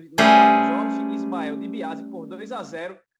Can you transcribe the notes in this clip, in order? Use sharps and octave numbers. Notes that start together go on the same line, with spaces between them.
G3 A3 C#4 G#4 B4 C5